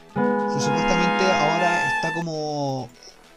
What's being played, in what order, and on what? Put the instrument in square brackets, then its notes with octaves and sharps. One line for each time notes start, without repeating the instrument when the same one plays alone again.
[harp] G#3 B3
[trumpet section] D#4 F4 F5 [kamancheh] G#5
[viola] A5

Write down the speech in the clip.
Si supuestamente ahora está como